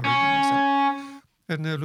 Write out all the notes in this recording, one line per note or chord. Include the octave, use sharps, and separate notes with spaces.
C#4